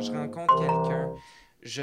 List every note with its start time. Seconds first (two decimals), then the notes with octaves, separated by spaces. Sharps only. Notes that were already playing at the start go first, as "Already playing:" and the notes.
Already playing: G#2 F3 A#3
0.49 C2 C3 E3 C6
0.69 A#5